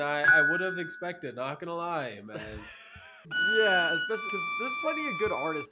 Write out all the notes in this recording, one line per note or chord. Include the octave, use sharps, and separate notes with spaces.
F#6 G#6
F#6
D6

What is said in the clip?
I, I would have expected. Not gonna lie, man. Yeah, especially because there's plenty of good artists,